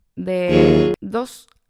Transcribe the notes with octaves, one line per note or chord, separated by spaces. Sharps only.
D#2 F#3 F4 G#4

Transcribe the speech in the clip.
de dos